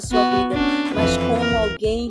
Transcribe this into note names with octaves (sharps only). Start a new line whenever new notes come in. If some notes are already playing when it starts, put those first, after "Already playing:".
B3 F#4
C#4 D4
F2 E3 B4
A#4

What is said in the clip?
sua vida, mas como alguém